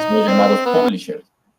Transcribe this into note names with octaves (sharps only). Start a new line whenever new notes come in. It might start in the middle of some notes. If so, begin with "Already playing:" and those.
Already playing: D#4
C4
B3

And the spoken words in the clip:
son los llamados publishers.